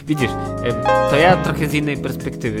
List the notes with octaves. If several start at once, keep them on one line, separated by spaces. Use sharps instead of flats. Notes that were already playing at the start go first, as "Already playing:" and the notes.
G4
D#5
C5 G#5
D#3 F#3 A3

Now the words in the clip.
Widzisz, to ja trochę z innej perspektywy.